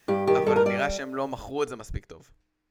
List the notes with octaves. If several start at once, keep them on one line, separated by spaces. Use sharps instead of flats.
G2 G4
D#3 G4
G2 A4
A#4
G3 D5